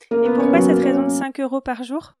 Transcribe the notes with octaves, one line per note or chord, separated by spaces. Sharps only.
A#3 A#4
B3 B4
C#4 C#5
F#3 F#4
A#3 A#4
C#4 C#5